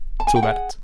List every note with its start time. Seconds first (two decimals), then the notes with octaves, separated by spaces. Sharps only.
0.20 A5
0.27 G#5
0.36 G5
0.43 G#4 F#5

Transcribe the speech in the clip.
trovärdigt.